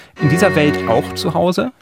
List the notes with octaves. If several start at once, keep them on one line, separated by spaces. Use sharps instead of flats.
F#2 F#4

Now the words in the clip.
in dieser Welt auch zu Hause?